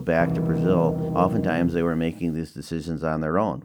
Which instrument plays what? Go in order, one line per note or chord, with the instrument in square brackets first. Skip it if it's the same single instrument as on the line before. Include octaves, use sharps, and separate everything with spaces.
[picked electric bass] E1 C2 E3 [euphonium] D#3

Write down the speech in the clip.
back to Brazil. Oftentimes they were making these decisions on their own.